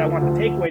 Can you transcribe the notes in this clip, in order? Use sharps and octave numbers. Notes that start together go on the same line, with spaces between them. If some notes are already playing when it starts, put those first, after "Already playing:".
Already playing: D2 D3 F3 A4
D2 D3 F3